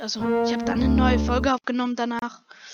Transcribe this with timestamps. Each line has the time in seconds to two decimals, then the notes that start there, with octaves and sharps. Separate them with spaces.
0.21 A#3
0.77 D2